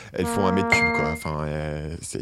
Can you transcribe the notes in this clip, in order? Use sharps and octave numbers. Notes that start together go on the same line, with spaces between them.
A#3
C7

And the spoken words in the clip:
Elles font un mètre cube, quoi. Enfin, euh,